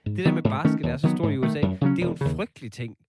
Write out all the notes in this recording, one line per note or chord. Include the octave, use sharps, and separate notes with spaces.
G#2
D#3 F#3 B3
G#2
D#3 A3 C#4
D#2
D#3 F#3 B3
G#2
D#3 A3
F#2
C#3 F#3 C#4
E1
D#2 C#3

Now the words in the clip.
Det der med basket er så stort i USA, det er jo en frygtelig ting